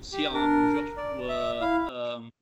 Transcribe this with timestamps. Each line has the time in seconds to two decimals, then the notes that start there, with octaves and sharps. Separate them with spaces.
0.12 G4
0.34 D4 A#4
0.97 D5
1.29 E5
1.61 E4 F5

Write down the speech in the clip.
aussi un joueur, je trouve, euh, euh,